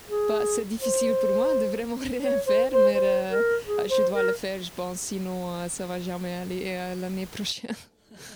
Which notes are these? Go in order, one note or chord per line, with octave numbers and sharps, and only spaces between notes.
G#4
C5
C#5
C5
C5
C5
A#4
G#4
C5
A#4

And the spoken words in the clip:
Bah, c'est difficile pour moi de vraiment rien faire, mais je dois le faire, je pense, sinon ça va jamais aller l'année prochaine.